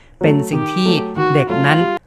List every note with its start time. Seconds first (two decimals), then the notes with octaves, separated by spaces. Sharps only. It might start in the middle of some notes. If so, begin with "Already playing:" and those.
0.21 F#3 A3
0.52 D#3 G4
0.85 F#3 A3
1.17 D#3 F#4
1.49 F#3 A3 F4
1.81 G3